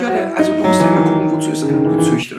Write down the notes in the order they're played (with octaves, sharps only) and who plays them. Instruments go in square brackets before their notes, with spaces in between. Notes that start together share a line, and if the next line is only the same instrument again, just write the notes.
[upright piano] F#4
E4
D#4
F#3
E3
D#3
C#3
D#3
E3
E3